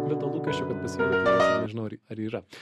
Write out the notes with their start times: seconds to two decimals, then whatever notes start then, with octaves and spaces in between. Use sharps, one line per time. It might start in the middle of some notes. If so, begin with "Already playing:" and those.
Already playing: B2 D3
0.19 D3
0.47 F#2 B4
0.73 F#2
0.99 F#2 A#4
1.12 A#4
1.25 F#2 D5
1.40 D#5